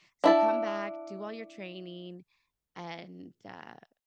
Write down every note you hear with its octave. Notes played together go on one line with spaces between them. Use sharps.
D4 E4 A5